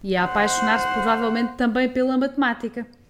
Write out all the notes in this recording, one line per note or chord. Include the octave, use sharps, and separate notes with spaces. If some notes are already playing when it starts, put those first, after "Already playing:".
C5 F#5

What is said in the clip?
E a apaixonar-se provavelmente também pela matemática.